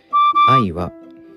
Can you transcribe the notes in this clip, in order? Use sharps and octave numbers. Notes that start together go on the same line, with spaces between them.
D6
D6